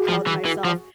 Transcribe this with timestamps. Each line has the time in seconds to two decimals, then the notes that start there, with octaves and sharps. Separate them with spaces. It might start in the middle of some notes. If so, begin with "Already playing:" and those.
Already playing: F#4 G#4
0.09 F3
0.27 E3
0.46 E3
0.65 F3